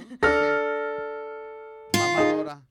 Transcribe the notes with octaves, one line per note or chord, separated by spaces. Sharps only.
D4 A4 F6 A#6
F4
D#4 G#4